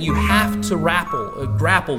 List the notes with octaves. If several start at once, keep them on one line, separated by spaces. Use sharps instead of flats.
D#2 G#3 C6 D6 B6
G1 F#2 G#3 F5 E6 B6
C#6 E6
G1 F2 G#2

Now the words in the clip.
you have to grapple, uh, grapple